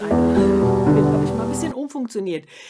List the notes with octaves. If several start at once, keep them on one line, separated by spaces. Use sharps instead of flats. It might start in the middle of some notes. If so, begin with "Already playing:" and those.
Already playing: G#3
E2
G3
B2
D3